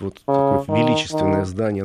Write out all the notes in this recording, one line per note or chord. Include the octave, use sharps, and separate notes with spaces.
C#3
D#3
D#3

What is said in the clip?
вот такое величественное здание